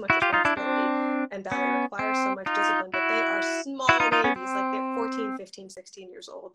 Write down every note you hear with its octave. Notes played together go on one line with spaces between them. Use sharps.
E4 F#4
F4 G4
D#4 F4
D4 E4
C4 D4
B3 C#4
C4
D#4 F4
E4 F#4
E4 F#4
D#4 F4
D#4 F4
B3 C#4
C4